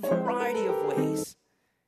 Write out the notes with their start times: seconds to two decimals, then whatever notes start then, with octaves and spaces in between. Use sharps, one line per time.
0.03 C#5
0.11 F3 G#3 C4 E4 C5
0.25 B4
0.40 A#4
0.54 A4
0.69 G4
0.83 G#4
0.97 D#3 G3 C4 D#4 A4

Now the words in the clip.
variety of ways.